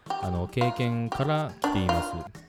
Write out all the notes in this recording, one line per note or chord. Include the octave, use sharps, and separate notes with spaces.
G4
F4
G4
D4
F4